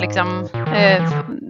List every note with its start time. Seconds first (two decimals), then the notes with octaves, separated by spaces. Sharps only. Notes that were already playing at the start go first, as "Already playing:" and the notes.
Already playing: G#2
0.54 A#2
0.66 D#3
0.77 F3
0.89 E3
0.99 E3
1.11 D3